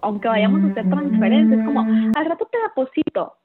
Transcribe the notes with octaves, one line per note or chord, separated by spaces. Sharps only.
G3
F#3
A3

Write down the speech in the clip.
Aunque vayamos a hacer transferencia, es como, al rato te deposito.